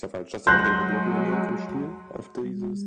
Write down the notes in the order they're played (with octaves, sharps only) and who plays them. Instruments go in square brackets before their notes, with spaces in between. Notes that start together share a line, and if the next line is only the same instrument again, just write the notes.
[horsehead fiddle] F#3 G#3 [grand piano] C6 A#6 [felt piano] F#6 G6